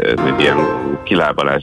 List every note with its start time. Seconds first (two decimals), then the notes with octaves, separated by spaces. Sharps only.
0.18 C3 D#3 F4
0.28 F4
0.38 G4
0.48 A4
0.58 C5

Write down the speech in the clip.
egy ilyen kilábalás